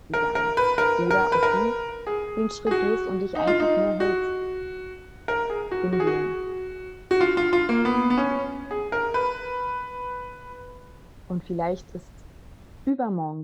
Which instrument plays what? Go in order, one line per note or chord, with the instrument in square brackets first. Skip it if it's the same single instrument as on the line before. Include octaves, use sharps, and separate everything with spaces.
[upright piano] A#4
A#4
B4
A#4
A#4
B4
A#4
G#4
G#4
F#4
D#4
F4
D#4
F#4
A#4
G#4
F#4
F#4
G#4
F#4
F#4
F4
F4
F4
A#3
B3
B3
C#4
G#4
A#4
B4